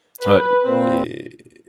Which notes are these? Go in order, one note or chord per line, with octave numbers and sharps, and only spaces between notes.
B4
A#2 A#3 C4